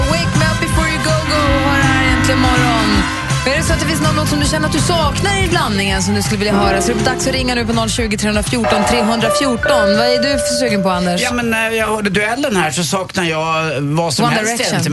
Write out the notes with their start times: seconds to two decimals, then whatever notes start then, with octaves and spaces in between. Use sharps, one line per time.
0.10 D#3 F#3 A3 A#3
0.30 D#1 C2 F2
0.45 G#2 F#3
0.62 A#2 D3
0.74 F3 F#3
1.24 G2 C4 D4 D#4
3.55 G2 D#3
6.51 E2 G#2 F4 F#4 G#4 F5
8.64 A#2
9.24 D5
9.63 D5 F#6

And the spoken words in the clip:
Wake me up before you go-go har här äntligen morgon det så att det finns någon låt som du känner att du saknar i blandningen som du skulle vilja höra så är det dags att ringa nu på 020 314 314. Vad är du sugen på, Anders? Ja, men när jag hörde duellen här så saknar jag vad som One helst Direction.